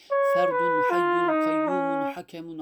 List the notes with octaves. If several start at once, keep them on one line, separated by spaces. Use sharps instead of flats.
C#5
B4
F4
D#4
C#4